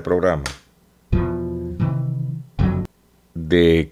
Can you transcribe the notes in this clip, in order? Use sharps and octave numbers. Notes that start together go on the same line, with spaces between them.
E2 B2 F3
C3 D#3 E3
F#1 F2 D3 F#3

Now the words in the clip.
programa, de